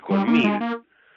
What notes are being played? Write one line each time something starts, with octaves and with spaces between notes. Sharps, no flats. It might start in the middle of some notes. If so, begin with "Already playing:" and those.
G3
A#3
G#3
A#3